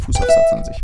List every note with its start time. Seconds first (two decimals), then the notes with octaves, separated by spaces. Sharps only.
0.15 G5
0.22 B4
0.28 E5